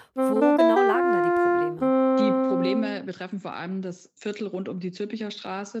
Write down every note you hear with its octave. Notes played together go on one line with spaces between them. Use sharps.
C4
C4
D4
E4
G4
F4
C4